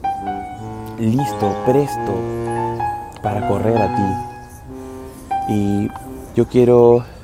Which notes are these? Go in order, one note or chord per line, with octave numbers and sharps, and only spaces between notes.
G5
G2
F#5
A2
G#2 G#5
G5
G#5
A#2 G#5
G#5
A5
G#5
B2 F#5
F5
G#5
G#5
C3
G5
C3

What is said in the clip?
listo, presto para correr a ti, y yo quiero,